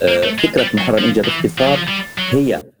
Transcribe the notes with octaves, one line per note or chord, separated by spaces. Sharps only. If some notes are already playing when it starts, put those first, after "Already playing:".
A#3
A3
G#3
G3
F#3
F3
F3
E3
F3
F#3
F3
G3
F#3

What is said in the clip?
فكرة محرم إنجا باختصار هي